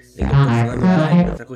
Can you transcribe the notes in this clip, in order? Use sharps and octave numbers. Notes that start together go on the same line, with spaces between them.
C2
C#3
A#2
D#1
F#3
D#3
F3
G1